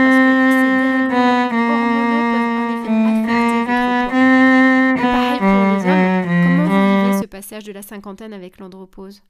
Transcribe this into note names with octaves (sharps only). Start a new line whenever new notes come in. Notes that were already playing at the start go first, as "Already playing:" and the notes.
Already playing: C4
B3
A#3
A3
A#3
B3
C4
B3
G3
F#3
F3
G3